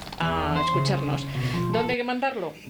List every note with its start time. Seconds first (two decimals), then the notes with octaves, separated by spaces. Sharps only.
0.22 E2
0.56 C5
0.74 C#3
1.35 B2
1.54 F3
1.74 A4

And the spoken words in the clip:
a escucharnos. ¿Dónde hay que mandarlo?